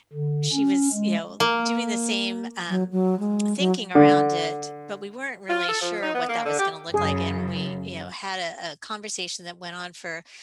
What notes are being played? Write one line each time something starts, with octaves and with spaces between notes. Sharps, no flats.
D3
C#4
G#3
A#3
F#3
F#3
G#3
F#3
D3
F4
A4
F3
D#4
B3
A#3
D3
G4
F#2 C#3 G#4